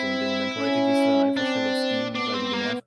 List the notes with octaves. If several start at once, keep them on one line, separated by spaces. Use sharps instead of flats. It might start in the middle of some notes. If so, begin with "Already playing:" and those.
Already playing: C4 E4
C#4
C4 D4
B3 D4
C4
A#3